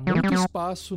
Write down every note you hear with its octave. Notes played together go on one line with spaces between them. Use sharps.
F#3
E3
G3
F#3